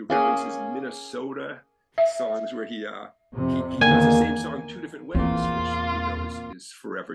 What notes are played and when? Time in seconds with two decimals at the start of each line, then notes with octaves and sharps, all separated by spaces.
0.10 A#3 C#4 G#4
1.98 E5
3.35 F2 C3
3.81 E2 D3 D#3 A#3 G#5
5.15 E2 A#2 C4 F4